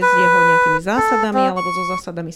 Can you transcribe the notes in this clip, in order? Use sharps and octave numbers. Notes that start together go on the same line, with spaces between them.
B4
A4
C4
C#6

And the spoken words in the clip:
s jeho nejakými zásadami alebo so zásadami